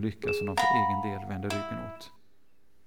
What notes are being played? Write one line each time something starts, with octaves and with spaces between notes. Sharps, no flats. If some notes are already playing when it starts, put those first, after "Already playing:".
G#4 E7
F5 F#5 A#5 B5
E4